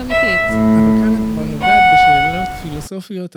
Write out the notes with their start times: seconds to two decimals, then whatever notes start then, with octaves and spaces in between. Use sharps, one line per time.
0.10 E5
0.44 A2
1.60 F#5